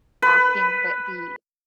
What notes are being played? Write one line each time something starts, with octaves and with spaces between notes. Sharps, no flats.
B4